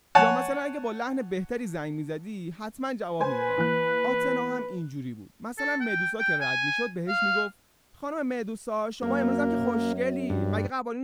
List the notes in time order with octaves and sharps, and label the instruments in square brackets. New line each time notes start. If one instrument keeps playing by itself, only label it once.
[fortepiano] C#5 F#5 G#5 A5
[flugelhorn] B4 [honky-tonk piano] C5 G#5
[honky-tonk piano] E3 A#3 F#6
[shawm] A4
G5
G5
G#5
F5
[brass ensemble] F#2 [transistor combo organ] A#3
[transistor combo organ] G2